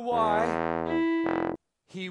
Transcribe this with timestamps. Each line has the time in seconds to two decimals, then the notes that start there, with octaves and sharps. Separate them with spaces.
0.12 E2
0.86 E4
1.24 F1